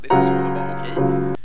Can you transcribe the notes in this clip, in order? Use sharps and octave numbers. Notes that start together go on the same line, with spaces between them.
C#2 C#3 F#3 F#5 A#5
C#2 C#3 F#3